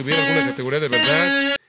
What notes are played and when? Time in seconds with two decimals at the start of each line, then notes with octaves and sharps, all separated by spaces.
0.12 C#4
0.93 D#4
1.04 C#4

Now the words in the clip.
hubiera alguna categoría de verdad